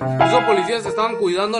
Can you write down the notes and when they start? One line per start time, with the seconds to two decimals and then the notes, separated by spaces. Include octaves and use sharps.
0.01 C3
0.19 E4 F5 G#5
0.85 A#4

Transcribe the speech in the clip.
y Esos policías estaban cuidando